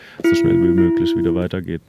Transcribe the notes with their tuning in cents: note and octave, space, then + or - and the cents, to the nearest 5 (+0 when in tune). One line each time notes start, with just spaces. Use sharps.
E4 +40
E4 +25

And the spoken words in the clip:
so schnell wie möglich wieder weitergeht.